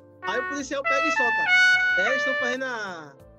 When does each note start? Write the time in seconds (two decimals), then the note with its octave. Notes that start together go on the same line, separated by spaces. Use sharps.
0.23 F#4
0.85 E5
1.16 A5
1.46 F#5
1.78 F#5
2.08 D5